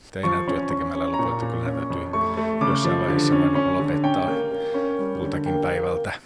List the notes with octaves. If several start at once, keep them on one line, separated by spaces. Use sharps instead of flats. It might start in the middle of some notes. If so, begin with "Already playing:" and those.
F3 C#6
C#4
C#4
C#4
A#5
A#2 C#6
A#2
C#4
F2
A3 C#6
A3
C#3 D6
F3
D3
C#4
C#4
D3
C#4 G5
A#3
A#3
C#4
G3
D3
A#3 G5
A#3